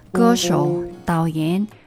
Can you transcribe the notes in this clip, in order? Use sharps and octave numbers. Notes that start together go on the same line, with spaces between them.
F#3
F3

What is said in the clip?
歌手、导演、